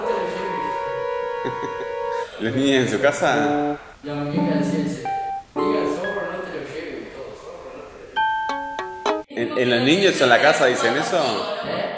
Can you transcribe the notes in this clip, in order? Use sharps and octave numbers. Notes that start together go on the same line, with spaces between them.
A#4 B4 C#5
D3
F3 G3 C#4 D4
G5
D4 F#4 G#4 A4 C6
G#6
A5 G6 G7
C#4
F#3
D#4 G#4 A4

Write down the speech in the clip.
te lo lleves. ¿Los niños en su casa? La muñeca decía, dice, digan zorro, no te lo lleves, y todo, zorro, no te lo lleves. ¿En, en los niños en la casa dicen eso?